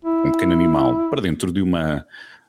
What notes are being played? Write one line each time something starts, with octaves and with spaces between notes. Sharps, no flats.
E4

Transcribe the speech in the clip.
um pequeno animal, para dentro de uma